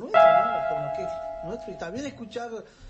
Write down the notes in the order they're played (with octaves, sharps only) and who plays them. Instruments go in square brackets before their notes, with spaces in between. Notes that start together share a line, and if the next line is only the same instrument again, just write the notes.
[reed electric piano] E5 F5 G#5